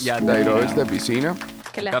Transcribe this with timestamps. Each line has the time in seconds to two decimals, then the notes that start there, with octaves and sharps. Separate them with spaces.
0.20 A3 C#4 E4 G#4